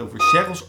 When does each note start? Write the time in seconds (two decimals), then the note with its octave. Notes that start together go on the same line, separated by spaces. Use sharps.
0.20 D#6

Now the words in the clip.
over Cheryl's